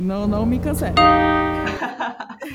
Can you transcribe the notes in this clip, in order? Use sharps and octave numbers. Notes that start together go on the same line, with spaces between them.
F1 A#1
D#4 G4 F5 D#6 F7